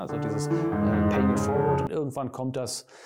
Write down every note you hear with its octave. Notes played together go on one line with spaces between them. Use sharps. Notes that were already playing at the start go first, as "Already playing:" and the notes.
D3
D3
E3
G#2
G#2
G#2
C#3
F2